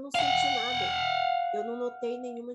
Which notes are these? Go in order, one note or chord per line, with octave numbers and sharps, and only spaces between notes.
F5 F#5